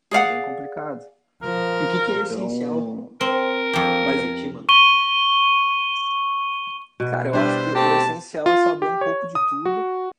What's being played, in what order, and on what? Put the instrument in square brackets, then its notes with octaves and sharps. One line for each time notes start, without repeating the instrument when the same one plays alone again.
[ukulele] G#4 D5 F5 F#5
[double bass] F3 [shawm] A#4
[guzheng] C4 [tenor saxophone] A#4
[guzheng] F2 G4
[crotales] C#6 D#7 G7
[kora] B2
[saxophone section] G3 [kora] D4 E4 B4 [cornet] C5
[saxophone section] A3 C4 G4 [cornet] A5
[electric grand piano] F4
G4
C#5
D#6
F#4